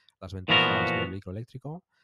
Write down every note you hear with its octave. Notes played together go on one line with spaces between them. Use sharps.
A#2 E3 F3 B3 F#4 A#4